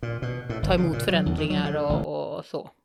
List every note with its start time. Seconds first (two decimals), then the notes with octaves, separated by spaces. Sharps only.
0.03 A#2
0.22 B2
0.49 A2
0.63 G1
0.77 C#3
0.93 A#2
1.09 F#3
1.26 E2
1.38 D#3
1.50 F#3
1.65 D3
1.89 A1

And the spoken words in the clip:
ta emot förändringar och, och, och så.